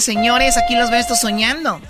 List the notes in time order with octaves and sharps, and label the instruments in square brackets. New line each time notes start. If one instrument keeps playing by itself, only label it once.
[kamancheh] F5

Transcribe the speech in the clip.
Señores, aquí los veo estos soñando.